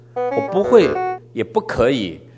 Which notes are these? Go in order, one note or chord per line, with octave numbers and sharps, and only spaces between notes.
B3
C#4
G3
B2
D2
F#4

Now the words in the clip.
我不会也不可以